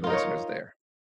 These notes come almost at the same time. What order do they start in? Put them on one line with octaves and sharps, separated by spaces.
F4 D#4 A#4 C#5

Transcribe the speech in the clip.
the listeners there?